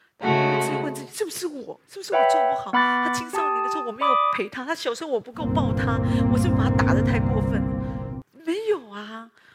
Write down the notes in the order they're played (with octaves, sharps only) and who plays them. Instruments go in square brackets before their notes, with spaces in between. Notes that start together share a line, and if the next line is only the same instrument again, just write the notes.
[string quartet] C#3 G#3 A3 F#4
[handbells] B4 C#5 E5 F#5 G5 B5
B3 F#5 B5 D6 F#6 A6
G4 A5 D#6
D5 B5 D6 D#6
[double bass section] G1 C2 A#2 A#3 C4